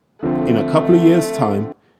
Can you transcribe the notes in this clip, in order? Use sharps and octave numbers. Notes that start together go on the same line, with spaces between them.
D3 F3 A3 C4